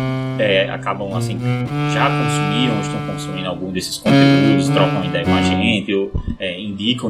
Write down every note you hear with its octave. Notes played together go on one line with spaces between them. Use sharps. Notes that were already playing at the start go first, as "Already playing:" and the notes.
Already playing: C3
A#2
B2
D3
C#3
D3
F#2 F#3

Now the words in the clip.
É, acabam assim. Já consumiram, estão consumindo algum desses conteúdos, trocam ideia com a gente, ou, é, indicam